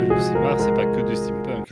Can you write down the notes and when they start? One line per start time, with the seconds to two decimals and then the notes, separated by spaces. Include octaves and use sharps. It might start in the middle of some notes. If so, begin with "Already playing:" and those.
Already playing: C3 F3 G#3 F#4
0.10 G#3 G#4
0.35 G#3 A#4
0.59 G#3 A#4